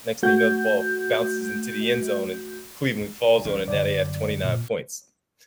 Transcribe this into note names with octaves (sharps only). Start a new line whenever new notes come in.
A3 F#4 G6
D2 E3 C#4
F#2 D3 D5
A#2